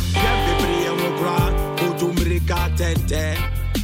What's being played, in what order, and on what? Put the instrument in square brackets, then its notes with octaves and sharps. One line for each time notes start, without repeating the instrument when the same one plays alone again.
[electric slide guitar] D3 G4 B4 G5